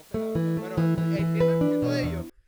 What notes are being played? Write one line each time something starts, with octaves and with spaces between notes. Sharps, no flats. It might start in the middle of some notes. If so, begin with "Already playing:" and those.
A3
E3
A3
E3
E3
E3
B4
D4
B2
E2